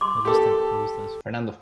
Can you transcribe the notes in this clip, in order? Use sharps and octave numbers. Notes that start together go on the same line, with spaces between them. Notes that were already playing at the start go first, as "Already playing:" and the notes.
C6 D6
G4 A4